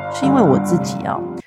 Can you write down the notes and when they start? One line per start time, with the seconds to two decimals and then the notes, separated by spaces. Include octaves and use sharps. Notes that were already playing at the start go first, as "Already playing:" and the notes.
Already playing: G1 F5
0.22 G2 D3
0.69 F1
1.16 F3